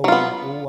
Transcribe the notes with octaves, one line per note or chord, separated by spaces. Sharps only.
F#3 B3 F4